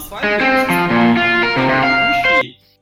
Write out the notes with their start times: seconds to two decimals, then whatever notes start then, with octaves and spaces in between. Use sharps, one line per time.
0.24 G#3
0.41 C4
0.70 F3
0.90 A#2
1.17 F4
1.43 A#4
1.56 C3
1.69 C3
1.83 F5
2.25 C5